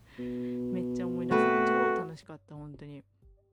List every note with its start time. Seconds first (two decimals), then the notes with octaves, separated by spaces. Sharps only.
0.19 B2
1.31 A3 C4 F#4 B4